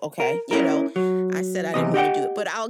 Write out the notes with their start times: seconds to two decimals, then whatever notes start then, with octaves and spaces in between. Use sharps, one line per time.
0.20 A#4
0.51 C#4 E4 A#4
0.96 F#3
1.74 E2 C3 D#5
1.94 G4 D#5 F#5 G5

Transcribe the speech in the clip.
okay. you know, I said I didn't want to do it, but I'll